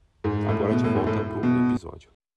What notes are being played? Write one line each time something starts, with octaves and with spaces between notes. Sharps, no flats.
G#2
A2
B2
A2
G#2
A2
B2